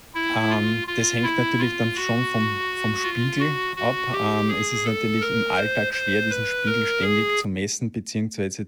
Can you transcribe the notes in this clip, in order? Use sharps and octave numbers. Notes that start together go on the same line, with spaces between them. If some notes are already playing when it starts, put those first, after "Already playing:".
E4
F4
F4
E4
F4
F#4
F4
F#4
F#4
G4
G#4
A4
A#4
C5
C5
B4
A#4
G#4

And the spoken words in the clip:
Ähm, das hängt natürlich dann schon vom, vom Spiegel ab. Ähm, es ist natürlich im Alltag schwer, diesen Spiegel ständig zu messen bzw.